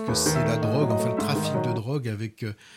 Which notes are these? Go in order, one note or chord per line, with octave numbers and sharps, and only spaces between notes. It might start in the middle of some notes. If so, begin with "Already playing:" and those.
Already playing: A3
D#2 B4
D#3
E5
A3
A2 D#5
F#3
D#5
A3
G#2 E5
D#3
D#5
F#3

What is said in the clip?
que c'est la drogue, enfin le trafic de drogue avec euh,